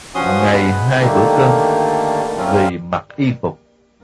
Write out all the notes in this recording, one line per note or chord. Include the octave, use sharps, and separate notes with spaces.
G2 F3 C#4 F#4 C6 D#6
G#3 B3 B4
D3 D#3 G3 A3 A#3
G3 A3 A#3 C4 C#4 F4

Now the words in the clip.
ngày hai bữa cơm, vì mặc y phục,